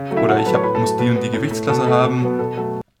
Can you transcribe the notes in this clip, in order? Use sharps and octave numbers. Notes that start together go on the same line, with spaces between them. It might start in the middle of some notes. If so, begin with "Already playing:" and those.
Already playing: C#3
F#3 A3
E4 E5
A2 F#4 F#5
A4 A5
F#3 A3 B4 B5
C#5 C#6
A2 B4 B5
A4 A5
F#3 A3
B2 B4
B3
A2
A3
B2 A4
A3
B2
F#3 B3
B2 A4
F#3 A3 A4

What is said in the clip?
oder ich hab, muss die und die Gewichtsklasse haben.